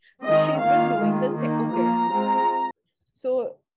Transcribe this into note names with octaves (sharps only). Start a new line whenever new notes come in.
D#3 G#3 C4 D#5
D#3 A#3 F4 F5
D#3 G#3 F4
D#3 A#3 D#4
F3 A#3 F4 A#5
G#3 C4 F4